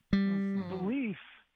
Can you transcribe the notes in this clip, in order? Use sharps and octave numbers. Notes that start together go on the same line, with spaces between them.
G3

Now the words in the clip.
Mhm. Belief,